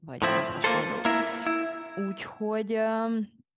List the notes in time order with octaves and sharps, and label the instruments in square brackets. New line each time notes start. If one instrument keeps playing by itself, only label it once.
[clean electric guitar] A2 F3 C4 E4
A#3 F4 A4 C5
A#3 E4 A#4
E4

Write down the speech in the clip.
vagy, vagy hasonlók. Úgyhogy,